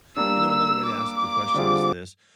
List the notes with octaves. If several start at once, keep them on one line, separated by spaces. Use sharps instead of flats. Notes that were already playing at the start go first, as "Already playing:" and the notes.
G3 A#3 D4 E6
E6
D6
D3 G3 C4 F4 G#4